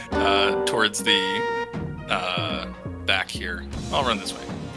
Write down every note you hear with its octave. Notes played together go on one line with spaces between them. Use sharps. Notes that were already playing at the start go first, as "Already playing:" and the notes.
D#2 B3 D4 G4
A#4
G1
G#2
B1
F2
C#2
C#2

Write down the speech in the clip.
uh, towards the uh, back here. I'll run this way.